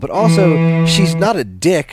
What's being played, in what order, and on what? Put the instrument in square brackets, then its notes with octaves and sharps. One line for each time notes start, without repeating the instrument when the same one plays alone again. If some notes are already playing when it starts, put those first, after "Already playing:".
[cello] E3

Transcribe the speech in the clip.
But also, she's not a dick.